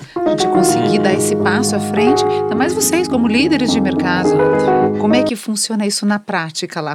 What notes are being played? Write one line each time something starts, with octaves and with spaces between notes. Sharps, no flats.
F4
G#3 D#4
F#4
D#3 F4
F4
G#3
G#2
G#2
G#3
G#2 G#4
F#4
G#4
D#3
F2
F2
F2
D#3
F2
D#3
D#3 G#4
B4
G#3 G#4
F#4
G#2
D#4